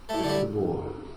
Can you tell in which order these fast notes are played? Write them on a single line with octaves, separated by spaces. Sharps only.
A3 A2 F#2 D3 G3